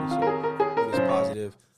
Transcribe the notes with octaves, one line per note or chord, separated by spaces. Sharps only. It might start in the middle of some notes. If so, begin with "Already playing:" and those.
Already playing: F2 D#3
F4
A#4
G#4
A#4
G#4
A#4
F#2 C#3 C5
C#5